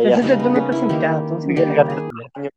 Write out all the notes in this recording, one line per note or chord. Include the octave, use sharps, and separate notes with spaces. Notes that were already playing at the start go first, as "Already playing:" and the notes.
C#3 G3 A#3 D#4
B3
C#4
E4
D#3 A#3 G4
D#3 G3 A#3 G4
G#4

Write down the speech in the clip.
Pietro Santa, tú no estás invitado, tú mal, culero.